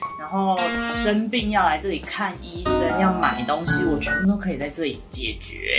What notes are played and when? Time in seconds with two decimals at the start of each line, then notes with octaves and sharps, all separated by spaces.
0.02 C#6
0.58 A#3
2.66 F#2 C4 D4 D#4 F#4
2.89 A3 F#5 G#5 F6
3.23 B5
3.67 A#1 D3 A3 C#4 F#6 G#6
4.06 D5 F#6 A#6